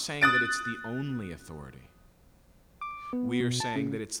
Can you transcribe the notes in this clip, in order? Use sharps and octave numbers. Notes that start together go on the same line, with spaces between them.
D#6 F#6 A6 D7
D6
B3
B2
A5
C#3